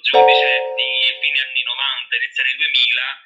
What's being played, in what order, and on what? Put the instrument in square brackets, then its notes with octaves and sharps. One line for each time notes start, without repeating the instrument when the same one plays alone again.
[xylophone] A4 C5 D5 F#5 A#5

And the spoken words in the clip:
Giudice di fine anni 90, inizio anni 2000,